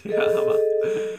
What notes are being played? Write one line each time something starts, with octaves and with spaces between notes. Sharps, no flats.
G#4 A4 D#5